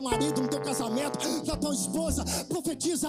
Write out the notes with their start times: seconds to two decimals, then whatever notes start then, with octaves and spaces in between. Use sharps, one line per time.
0.12 G2 C#3 A4
0.86 B2
1.53 A2 F#3 G3
2.08 D#2 F3